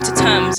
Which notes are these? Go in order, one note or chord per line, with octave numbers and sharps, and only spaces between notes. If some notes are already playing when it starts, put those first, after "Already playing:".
Already playing: E2 C3 F#3
E2 C3 F#3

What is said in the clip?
to terms